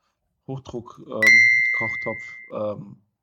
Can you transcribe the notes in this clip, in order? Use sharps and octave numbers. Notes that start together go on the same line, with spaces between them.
B6 C7